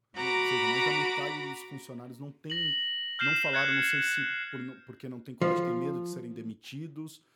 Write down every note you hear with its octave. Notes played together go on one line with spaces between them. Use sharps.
F#4 A#5 B5 D6
A#6 F#7
F6 G6 C7 E7
F#6 G#6 C#7
F3